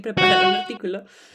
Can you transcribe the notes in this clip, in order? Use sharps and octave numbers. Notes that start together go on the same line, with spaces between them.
F#4